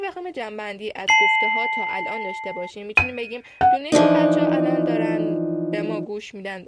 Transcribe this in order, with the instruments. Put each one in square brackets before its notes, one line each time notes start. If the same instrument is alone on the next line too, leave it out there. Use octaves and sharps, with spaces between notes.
[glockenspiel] A5 C7 F#7
[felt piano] D#7
F#5
[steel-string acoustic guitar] E3 F3 D4 D#4